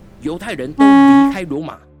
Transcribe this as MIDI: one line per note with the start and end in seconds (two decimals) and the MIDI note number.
0.79 1.29 61